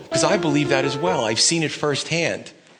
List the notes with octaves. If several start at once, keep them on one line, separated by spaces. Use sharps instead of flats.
E4
F4
F4
F4
A4
A#4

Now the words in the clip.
Because I believe that as well. I've seen it firsthand,